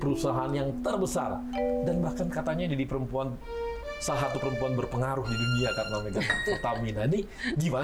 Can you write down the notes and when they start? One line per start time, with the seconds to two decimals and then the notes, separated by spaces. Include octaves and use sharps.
0.09 E4
0.72 B3
1.53 B4 D5 G5
3.42 A#4
3.85 D5
5.27 F6
6.30 A#6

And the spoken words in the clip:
perusahaan yang terbesar dan bahkan katanya jadi perempuan salah satu perempuan berpengaruh di dunia karena megang Pertamina. Ini gimana